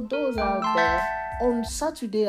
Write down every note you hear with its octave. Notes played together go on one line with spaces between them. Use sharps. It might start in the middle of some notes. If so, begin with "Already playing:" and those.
A#4
A3 G5
A5 C6 E6
E5 F#5 A5 G6 A6 B6